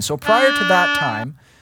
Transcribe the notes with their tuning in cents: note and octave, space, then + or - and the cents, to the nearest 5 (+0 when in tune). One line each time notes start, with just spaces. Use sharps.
D4 -25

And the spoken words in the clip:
So prior to that time,